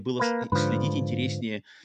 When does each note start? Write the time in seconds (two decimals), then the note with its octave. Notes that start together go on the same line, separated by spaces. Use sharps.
0.19 A#3 B4
0.52 G#2 D3 F3 B4